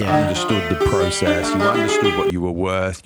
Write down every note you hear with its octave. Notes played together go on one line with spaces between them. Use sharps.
D3
F3
A3
G4
G3
D4
A3
G3
E4
G#4
G4